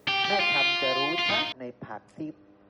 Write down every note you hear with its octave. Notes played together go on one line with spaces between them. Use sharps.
G4
G4
F4
F4
D#4